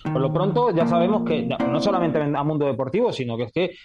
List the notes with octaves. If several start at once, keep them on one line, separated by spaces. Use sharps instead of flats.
D#3
A#2 F3 A#3
A#3 C4 E4 C5 D5 F#5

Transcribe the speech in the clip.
Por lo pronto, ya sabemos que no solamente a Mundo Deportivo, sino que es que